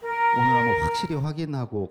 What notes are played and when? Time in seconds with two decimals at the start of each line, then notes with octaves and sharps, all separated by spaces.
0.01 A#4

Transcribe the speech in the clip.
오늘 한번 확실히 확인하고